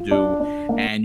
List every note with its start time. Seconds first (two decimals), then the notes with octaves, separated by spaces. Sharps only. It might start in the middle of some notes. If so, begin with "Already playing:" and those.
Already playing: F4
0.11 D4
0.40 D4
0.69 A#3